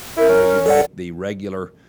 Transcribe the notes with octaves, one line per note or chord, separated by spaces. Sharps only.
E4 A#4
C#4
A4 D5 F#5